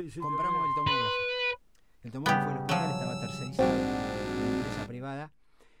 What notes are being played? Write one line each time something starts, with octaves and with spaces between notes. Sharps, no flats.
C6
B4
G2 C#3 G3 B3 G4
F3 F#3 E6
A#1 G#2 G3 C4 D4 F#4 D5